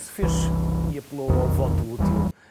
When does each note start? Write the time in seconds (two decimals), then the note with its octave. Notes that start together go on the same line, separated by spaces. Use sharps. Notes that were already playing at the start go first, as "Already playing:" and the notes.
0.22 F#1 C2 E3
1.28 E1 B1 F2 D#3
1.98 F1 D#2 E3 G3